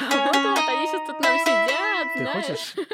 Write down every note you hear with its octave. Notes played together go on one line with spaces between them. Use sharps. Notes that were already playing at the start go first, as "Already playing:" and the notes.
C#4 C#5
C#4 C#5
D#4 D#5
E4 E5
E4 E5
E4 E5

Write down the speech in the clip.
Вот-вот, они сейчас тут нам сидят, знаешь. Хочешь,